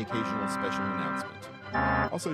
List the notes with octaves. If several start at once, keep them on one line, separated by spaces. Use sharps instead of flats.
G3 C4
D#2 C3 G#3 C4 C#4 A6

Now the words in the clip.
occasional special announcement. Also,